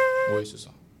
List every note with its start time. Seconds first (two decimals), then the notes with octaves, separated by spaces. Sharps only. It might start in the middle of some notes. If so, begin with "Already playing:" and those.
Already playing: C5